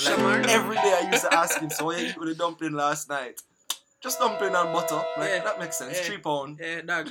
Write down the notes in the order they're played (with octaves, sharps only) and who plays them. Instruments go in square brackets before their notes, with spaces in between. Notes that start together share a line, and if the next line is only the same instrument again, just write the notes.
[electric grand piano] C3 A3 C4 A4
E5 F#5 G5 A#5 B5
[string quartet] B4 E5 F5